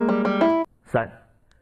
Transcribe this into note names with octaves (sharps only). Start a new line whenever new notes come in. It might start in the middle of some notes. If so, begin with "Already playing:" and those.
Already playing: G#3 A#3
G3
G3
E4